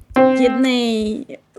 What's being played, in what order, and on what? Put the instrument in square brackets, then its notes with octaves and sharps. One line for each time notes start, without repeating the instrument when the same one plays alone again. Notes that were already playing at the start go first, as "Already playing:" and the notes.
[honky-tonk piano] C4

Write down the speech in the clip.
jednej